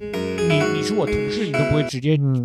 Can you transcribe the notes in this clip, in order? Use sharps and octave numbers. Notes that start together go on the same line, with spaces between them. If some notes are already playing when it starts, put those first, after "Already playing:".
Already playing: G#3
F#2 A#4
G#4
E4
G#2 F#4
G#3
B2 E4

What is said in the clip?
你你是我同事，你都不会直接嗯。